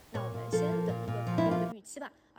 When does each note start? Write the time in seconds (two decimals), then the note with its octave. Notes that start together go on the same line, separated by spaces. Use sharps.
0.14 A#2 C#5
0.34 A#2
0.52 F3 A4
0.71 A#3
0.89 A#2
1.08 A#2
1.27 F3
1.38 E4
1.46 A#3
1.51 F4